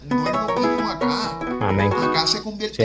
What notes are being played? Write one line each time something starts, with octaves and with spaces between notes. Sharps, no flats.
B3
D#5
E3 C#5 E5
A#4 C#5
B3
E4 G#4
E3 E4
B3 A#4 C#5
E3
E4
B3 F#4
G#4
E3 A#4
G#4 B4
G#3 B3 F#4 A#4
D#4 F#4
E3